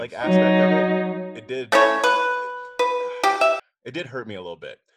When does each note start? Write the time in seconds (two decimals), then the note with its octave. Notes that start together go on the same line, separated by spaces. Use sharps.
0.22 F#3 D#4
1.72 A3 C#4 E4 C#5
2.03 B4
2.79 B4
3.23 G4
3.41 E5